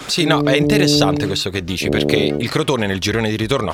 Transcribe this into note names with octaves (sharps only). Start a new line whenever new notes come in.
D3
D2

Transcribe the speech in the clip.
Sì, no, è interessante questo che dici perché il Crotone nel girone di ritorno ha